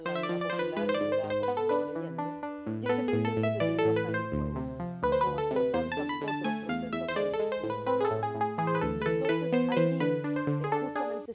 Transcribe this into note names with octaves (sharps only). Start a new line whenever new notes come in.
F3 C5
E5
D5
F3
D5
F3 C5
B4
G#2 B4
C5
D5
G#2
C5
G#2
C5
B3 B4
A4
D4 B4
E3
D4
D4
A2
B4
B3 A4
A2 G#4
A4
A2
E5
E3 D5
A4
A2
B4
A2
C5
D2
C3
F3
D2 B4
C5
B4
D2
A4
C3
B4
E2 C5
A5
D3
B5
D3
A5
A3 G#5
E2 F5
E2 E5
C5
G#3 D5
A4
G#3
C5
A2
B4
C4 B4
G#4
A4
A2
G#4
A2
G#4
E3 G#4
C5
B4
D2 A4
B4
E3 A4
A4
E3 B4
B3 C5
B4
E3 C5
D3 B4
D4
C5
D3
G#4
D4 A4
D4 G#4